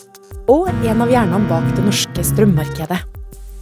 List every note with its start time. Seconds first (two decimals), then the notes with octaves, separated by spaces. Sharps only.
0.68 G#2 B2 E3 A#3
1.40 A2 C3
2.16 F#1 C#2 C#3
2.57 A#4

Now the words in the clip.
og en av hjernene bak det norske strømmarkedet.